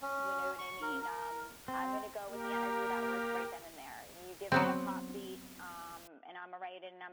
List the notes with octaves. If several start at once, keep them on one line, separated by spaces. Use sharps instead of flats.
C#4
C#6
A#4
A#4
C4
A#3 G4 A#4
F#3 B3 C4